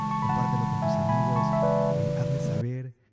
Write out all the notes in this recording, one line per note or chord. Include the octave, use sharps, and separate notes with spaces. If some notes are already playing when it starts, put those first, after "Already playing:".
Already playing: C#3 E3 G#3 A5 C#6
A5 C#6
B5
C#3 E3 G#3 F#5 A5
C#3 E3 G#3 E5 G#5
G#5 B5
C#3 E3 G#3 A5 C#6
E5
B4 D5
C#3 E3 A3
C#3 E3 A3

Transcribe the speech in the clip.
compártelo con tus amigos, eh, hazle saber